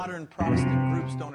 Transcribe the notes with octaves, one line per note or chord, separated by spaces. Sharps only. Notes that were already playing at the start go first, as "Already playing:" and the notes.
G2
B2
F2
C3